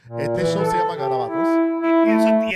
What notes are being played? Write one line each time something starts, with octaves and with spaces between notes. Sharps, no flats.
A#2
E3
A4
G4
E4
E4
A3